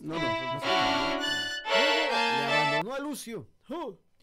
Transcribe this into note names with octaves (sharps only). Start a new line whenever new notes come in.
E4
C#4 D4 E4 F#4 F#5 F6
F#6 A6
A4 A#4 C#5 E5 F5 F#6
A#3 G#5 A5 G6
A4 D5 E5 A5